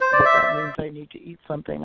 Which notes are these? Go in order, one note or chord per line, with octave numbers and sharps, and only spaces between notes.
C5
D5
E5